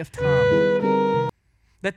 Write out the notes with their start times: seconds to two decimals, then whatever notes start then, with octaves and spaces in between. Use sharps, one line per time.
0.20 E2 C#3 F#3 B4
0.51 D#3 G3 B3 E4 G#4
0.82 D3 G3 C4 D#4 G#4 A#4
1.14 C3 D#3